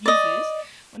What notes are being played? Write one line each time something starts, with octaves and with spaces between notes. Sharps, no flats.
D5 D#5